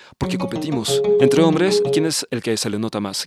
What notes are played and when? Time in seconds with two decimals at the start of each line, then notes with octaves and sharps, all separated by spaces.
0.24 F#3
0.40 C#4
0.56 D#3
0.72 A#3
0.88 C#3
1.04 G#3
1.20 C#3
1.36 F#3
1.53 D#3
1.68 G#3
1.85 C#3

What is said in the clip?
porque competimos. Entre hombres, ¿quién es el que se le nota más?